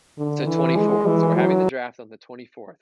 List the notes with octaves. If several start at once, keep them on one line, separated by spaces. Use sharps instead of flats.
D3
E3
G#3
E3
F#3